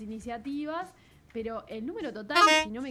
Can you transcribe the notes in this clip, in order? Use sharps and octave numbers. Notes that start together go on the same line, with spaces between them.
F4
G#4
D#4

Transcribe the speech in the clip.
iniciativas pero el número total, si no me